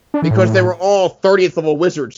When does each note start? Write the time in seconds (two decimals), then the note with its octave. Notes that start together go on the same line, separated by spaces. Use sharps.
0.14 D4
0.22 E3
0.31 A2